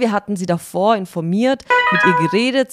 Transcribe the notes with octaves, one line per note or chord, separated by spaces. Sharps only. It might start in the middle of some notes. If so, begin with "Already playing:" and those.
B4
B5
D#5
G#5
B4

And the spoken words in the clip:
Wir hatten sie davor informiert, mit ihr geredet.